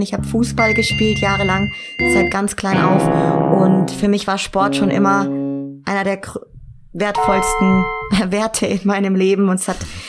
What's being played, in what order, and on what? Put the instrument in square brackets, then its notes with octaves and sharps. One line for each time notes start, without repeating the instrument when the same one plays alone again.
[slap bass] C#2
[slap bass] E2 C3 [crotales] C7
[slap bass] C#2 F#2 A#2 [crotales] F7
[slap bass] D2 [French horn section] B3 F4 [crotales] C7
[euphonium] C#2 [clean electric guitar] C3 F#3 [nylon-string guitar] D#3 E3
[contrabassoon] C#3
[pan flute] A4 [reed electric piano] F#5 A#5 [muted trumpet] C6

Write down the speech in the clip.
Ich habe Fußball gespielt jahrelang, seit ganz klein auf Und für mich war Sport schon immer einer der wertvollsten Werte in meinem Leben und es hat